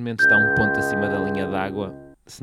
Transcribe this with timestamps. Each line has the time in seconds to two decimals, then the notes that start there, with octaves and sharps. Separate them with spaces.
0.19 C#2 G6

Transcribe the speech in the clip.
momento está um ponto acima da linha d'água, se